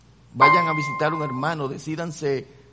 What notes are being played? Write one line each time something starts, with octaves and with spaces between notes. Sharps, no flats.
C6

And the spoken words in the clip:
Vayan a visitar un hermano, decídanse,